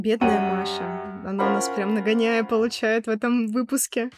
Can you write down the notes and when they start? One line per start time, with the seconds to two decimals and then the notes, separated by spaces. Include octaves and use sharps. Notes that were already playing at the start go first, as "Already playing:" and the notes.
0.21 F#2 G3 C#5 F#5 G5 D#7
1.39 C#4 F4 A#4 C5 F#5 B5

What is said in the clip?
Бедная Маша. Она у нас прям нагоняя получает в этом выпуске